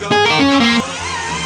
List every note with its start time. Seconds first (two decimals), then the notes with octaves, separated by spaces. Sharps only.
0.12 G#4
0.26 D#4 A#4
0.39 C#4
0.60 A#3